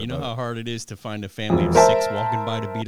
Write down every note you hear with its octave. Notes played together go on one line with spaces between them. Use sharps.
E1 F2
A#4 C5 E5 A5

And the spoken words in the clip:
you know how it. hard it is to find a family of six walking by to beat